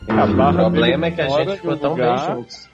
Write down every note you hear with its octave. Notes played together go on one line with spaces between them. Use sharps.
F2
A2
G#2
G2
F#2
F2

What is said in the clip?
Enfim, A barra o problema é que a gente ficou tão bem juntos.